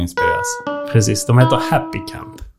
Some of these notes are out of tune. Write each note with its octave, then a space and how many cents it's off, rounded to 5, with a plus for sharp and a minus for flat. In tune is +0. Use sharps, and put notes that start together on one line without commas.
B4 -35
D4 -25
E4 -35